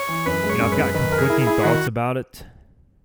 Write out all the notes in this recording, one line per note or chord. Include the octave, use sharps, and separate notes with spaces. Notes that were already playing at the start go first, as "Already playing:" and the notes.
Already playing: C#5
E3
F#2 B4
G#3
C#5
F#2
B4
F#2
D#3 B4
A#4
G#4
E4
G#4
E4
D#3 F#4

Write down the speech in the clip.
You know, I've got conflicting thoughts about it.